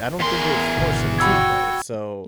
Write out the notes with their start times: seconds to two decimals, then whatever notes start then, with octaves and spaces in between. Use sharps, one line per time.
0.20 E2 G#4 A#4 C6
0.77 G#1 B2 D3
1.18 F#4 G5 B5 E6 G#6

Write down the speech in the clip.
I don't think they would force him to play. So